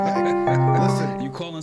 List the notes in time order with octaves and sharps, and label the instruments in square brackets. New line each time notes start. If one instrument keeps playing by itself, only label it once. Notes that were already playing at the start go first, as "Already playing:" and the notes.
Already playing: [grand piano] G3 [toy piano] G5
[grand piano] F4
[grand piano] C3 [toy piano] D#5 G5
[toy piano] G#4
[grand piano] G3
[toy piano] G4